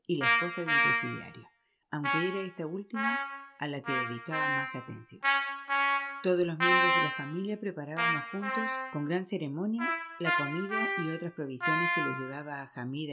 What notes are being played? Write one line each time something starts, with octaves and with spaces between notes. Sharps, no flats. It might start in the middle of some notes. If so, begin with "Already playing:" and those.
A#3
A#3
C#4
C#4
A#3
C4
C#4
C#4
C4
A#3
C4
E4
F4
G4
F4